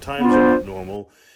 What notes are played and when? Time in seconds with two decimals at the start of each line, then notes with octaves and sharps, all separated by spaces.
0.20 B3
0.23 F4
0.26 D4
0.29 C5